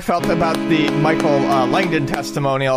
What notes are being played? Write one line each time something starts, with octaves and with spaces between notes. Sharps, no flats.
C#3 G#3 E4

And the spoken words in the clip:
felt about the Michael uh, Langdon testimonial